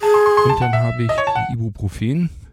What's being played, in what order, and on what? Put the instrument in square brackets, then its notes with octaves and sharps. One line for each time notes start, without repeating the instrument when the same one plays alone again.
[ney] G#4 [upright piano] A5
[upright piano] C6
C6
C6
A5
F#5
E5
D#5
C#5
A5
F#5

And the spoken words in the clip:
Und dann habe ich die Ibuprofen